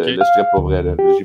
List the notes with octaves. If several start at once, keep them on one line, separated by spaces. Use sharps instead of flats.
F5
D2
G4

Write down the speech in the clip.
là je suis pas vrai. J'ai